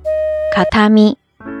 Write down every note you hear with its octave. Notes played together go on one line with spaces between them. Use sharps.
D#5